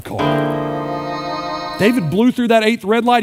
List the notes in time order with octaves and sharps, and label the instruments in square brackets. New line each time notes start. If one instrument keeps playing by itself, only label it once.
[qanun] D3 A#3 [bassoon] F3 [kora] G#3 E4 G5 [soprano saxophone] D#4